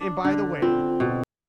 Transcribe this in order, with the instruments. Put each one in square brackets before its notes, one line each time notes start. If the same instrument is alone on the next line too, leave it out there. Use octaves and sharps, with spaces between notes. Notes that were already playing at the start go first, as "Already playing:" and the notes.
Already playing: [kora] D4
D3
[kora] C4 [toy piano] F4
[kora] B2